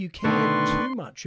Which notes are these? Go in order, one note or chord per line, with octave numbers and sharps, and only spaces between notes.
B2 D3 D#3 A3 B4 D5 C6 C#6